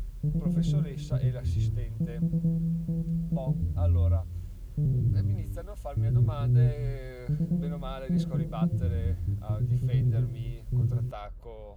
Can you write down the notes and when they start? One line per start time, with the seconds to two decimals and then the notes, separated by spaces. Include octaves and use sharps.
0.23 D3
0.34 E3
0.45 F3
0.56 E3
0.67 D3
1.12 C3
1.23 B2
1.45 E2
1.56 A2
2.00 E3
2.22 E3
2.33 E3
2.44 E3
2.88 E3
3.32 E3
3.47 D3
3.62 E2
3.76 F2
4.77 D3
4.85 C3
4.93 B2
5.01 A2
5.08 G2
5.97 A2
6.10 B2
6.23 A2
6.41 B2
7.29 D3
7.40 E3
7.51 F3
8.09 F3
8.17 E3
8.34 D3
8.39 E3
8.61 F3
8.72 A2
8.83 F2
8.94 E2
9.05 F2
9.27 G2
9.49 A2
9.60 B2
9.71 B2
9.82 C3
9.93 C3
10.01 B2
10.09 A2
10.17 B2
10.72 B2
10.81 A2
10.93 B2